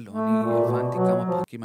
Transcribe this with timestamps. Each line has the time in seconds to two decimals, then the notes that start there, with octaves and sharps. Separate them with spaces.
0.09 A3
0.43 A#2
0.65 B2
0.95 F#3
1.28 F3